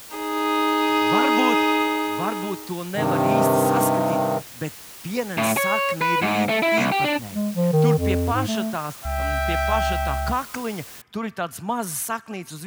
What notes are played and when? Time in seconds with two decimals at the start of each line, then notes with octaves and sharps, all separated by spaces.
0.16 D#4 G#4
2.95 G2 C3 D#3
5.38 A2
5.57 C#5
6.01 B4
6.22 G#2
6.49 A3
6.62 E4
6.77 C2
6.92 G4
7.04 D4
7.34 G#3
7.55 F3
7.73 D#3
7.98 F2
8.33 G#2
8.47 A3
9.05 C#2 E5 G5